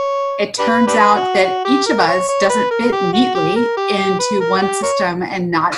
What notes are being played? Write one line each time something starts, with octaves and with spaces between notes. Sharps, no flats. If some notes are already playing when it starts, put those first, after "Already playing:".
Already playing: C#5
D4 G4 B4
D4 G4 B4
F#4
F#4
G4
A#4
C#5
C#5
B4
A#4
G4
F#4
G4
A#4
G4
G4
B4
A#4
F#4
G4
A#4 C#5